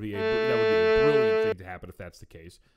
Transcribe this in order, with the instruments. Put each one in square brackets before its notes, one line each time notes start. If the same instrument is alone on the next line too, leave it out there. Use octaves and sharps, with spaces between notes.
[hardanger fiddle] A3